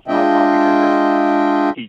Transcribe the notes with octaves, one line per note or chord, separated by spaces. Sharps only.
G#3 D4 F4 D#5 E5 G5